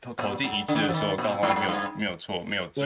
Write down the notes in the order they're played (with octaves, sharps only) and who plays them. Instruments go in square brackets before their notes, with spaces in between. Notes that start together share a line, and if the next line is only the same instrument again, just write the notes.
[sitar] A#2
G#2
D3
D#3
D3
F3
D#3
A#2
G#2
G#2
G2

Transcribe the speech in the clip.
口径一致的说，高虹安没有没有错，没有罪。